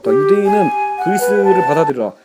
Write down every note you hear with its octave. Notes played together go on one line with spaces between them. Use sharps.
G4
G#5
F#5
B4
A5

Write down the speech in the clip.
그러니까 유대인은 그리스를 받아들여라.